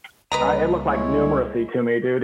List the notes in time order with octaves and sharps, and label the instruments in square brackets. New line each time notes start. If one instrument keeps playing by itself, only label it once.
[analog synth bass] C#2 [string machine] G3 A#3 [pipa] B4 D#5 A#5
[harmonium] G#3 E4 C#5